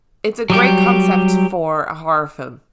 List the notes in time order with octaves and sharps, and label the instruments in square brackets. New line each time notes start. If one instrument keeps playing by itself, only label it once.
[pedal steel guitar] F#3 G3 G4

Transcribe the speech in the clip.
it's a great concept for a horror film.